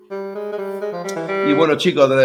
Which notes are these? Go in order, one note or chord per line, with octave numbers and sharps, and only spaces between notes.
G3
G#3
G#3
G3
G#3
F3
G3
E3
G3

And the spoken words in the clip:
Y bueno, chicos,